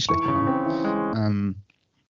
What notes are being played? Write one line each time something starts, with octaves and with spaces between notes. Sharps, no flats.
E3 C#6
C#3
C4
E3
G#3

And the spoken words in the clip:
schlechter war. Ähm,